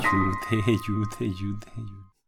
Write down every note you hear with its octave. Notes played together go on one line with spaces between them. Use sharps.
C6 D#6 A#6 B6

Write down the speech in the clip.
Yute, yute, yute, yute.